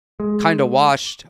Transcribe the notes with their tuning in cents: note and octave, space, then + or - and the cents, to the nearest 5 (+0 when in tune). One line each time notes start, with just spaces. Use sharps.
G#3 +10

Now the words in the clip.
kind of washed.